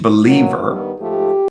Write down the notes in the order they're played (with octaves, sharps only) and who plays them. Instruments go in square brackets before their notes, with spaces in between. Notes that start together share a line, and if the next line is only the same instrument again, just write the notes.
[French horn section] B2 F#3 A#3
G2 D#3 G3 B3
G#2 F3 A3 G4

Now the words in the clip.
believer